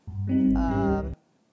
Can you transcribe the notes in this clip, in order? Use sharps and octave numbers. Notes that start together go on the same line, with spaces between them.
G2
G3 C4 D#4
G#1
G#2 G3 C#4 G4
C#2